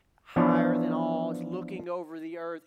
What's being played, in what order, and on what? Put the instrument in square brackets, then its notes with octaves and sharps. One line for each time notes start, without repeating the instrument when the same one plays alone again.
[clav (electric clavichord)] E3 F3 B3 D4 C#5 E5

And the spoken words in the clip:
higher than all. It's looking over the earth.